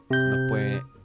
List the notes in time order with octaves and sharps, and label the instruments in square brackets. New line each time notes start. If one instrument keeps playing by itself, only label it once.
[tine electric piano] C3 G6